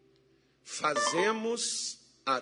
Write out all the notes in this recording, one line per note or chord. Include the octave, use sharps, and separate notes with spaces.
D5
C6
A4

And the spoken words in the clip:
fazemos